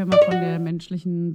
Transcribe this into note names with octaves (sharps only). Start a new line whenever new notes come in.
D5
C#5
F#4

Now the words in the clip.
ja mal von der menschlichen